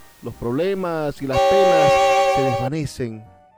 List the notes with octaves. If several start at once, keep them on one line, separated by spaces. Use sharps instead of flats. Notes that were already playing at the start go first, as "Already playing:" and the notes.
G4 C#5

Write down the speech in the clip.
los problemas y las penas se desvanecen.